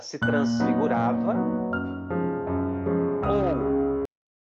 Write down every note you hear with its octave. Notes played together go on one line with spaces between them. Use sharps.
A#2 F#6
F#3 B3 D#4
A#2
F#3 B3 D#4
F#2 F6
F3 G#3 C#4
F#2
F3 G#3 C#4
C#2 D#6
C#3 G#3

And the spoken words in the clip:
se transfigurava, ou